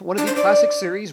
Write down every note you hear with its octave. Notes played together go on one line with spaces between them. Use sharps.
D4
C5
D5